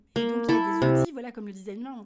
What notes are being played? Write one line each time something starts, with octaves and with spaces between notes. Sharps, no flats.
A#3
E4 A4
C3